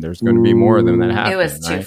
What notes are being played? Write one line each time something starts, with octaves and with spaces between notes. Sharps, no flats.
A#2